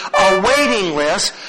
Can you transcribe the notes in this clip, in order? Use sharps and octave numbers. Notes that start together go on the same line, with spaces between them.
D5
D5